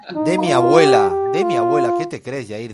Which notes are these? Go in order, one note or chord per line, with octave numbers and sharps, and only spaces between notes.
D#4
F4
G4
G4
F4